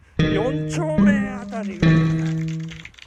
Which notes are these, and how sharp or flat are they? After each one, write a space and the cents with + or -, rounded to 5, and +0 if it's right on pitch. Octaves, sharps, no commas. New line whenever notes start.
D#3 -15
G#3 -45
E3 -45